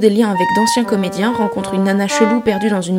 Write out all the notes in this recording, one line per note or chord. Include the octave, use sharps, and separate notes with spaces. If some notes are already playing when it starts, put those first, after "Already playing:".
A#5
G3
A#4
G3
D4
G#5